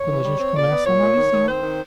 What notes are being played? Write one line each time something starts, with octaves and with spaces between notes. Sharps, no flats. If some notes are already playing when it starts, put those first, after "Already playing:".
Already playing: C#5
E3
G3
C4
A#2 D5
B3
A#2 C#5
A#2
D#3
D#3
C4 C5
D#3